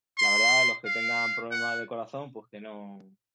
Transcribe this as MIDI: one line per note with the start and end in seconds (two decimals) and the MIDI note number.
0.18 0.73 84
0.86 1.40 77
1.51 1.80 78